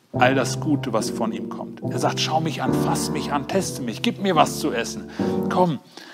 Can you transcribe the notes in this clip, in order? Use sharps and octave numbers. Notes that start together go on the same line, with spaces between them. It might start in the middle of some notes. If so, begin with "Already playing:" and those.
C#2 C3 D#3
C2 A#2 F#3 A#3 D#4
C3 E3 G3 B3
D2 D3 F#3 A#3 D4
E2 C3 E3
D2 D3 F3 A3
G2 D#3 F#3 A#3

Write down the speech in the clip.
All das Gute, was von ihm kommt. Er sagt, schau mich an, fass mich an, teste mich, gib mir was zu essen. Komm,